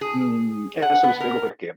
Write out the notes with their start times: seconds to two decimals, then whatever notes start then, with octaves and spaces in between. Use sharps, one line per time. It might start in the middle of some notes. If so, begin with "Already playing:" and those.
0.01 G#4
0.82 F#5
1.04 B3
1.20 A#4